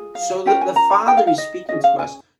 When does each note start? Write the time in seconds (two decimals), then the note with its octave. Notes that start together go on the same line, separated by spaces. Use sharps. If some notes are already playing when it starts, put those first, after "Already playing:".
Already playing: F4 G#4
0.15 F5
0.46 C#4 F4 A#4 G5
0.61 G#5
0.76 A#5
1.07 D#4 G#4 G5
1.17 F5
1.27 F5
1.38 D#5
1.69 C#4 G#4 D#5
1.84 F5
1.99 G#5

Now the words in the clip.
So that the father is speaking to us